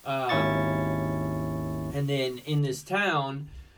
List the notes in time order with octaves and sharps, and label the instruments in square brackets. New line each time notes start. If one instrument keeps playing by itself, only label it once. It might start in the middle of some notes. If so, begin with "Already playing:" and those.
[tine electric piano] G#1 D#2 C#4 E4 C#6 A6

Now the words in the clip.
um, and then in this town,